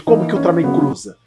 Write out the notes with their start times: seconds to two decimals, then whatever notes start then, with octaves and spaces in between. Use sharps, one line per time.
0.07 E3 A#3 D#4 E4
0.35 C#4
0.63 C#3 F#3 A#3 B3